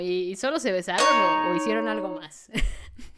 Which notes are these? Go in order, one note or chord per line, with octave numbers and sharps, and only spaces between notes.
D#4 C#5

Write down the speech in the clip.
¿y, solo se besaron o hicieron algo más?